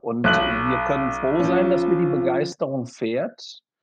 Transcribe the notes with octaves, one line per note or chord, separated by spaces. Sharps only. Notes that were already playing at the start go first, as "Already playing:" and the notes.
B1 F#6 F#7
F3 C#4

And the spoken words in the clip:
Und wir können froh sein, dass wir die Begeisterung fährt